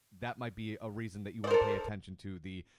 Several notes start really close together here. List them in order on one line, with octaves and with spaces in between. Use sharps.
D5 C5 A#4 A4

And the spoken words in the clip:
that might be a reason that you want to pay attention to the